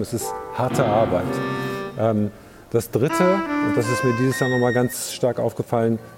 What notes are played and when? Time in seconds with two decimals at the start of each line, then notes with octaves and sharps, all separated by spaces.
0.21 G4 A4 B4
0.70 D2 A2 C3 A#3 F4
1.25 C#3 G3 A#3 B3 C#5
3.10 E4
3.49 D4
3.86 C5
4.32 A#6